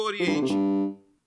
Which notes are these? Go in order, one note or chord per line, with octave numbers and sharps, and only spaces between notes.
F3
G2
D3
C3
G2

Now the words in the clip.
Oriente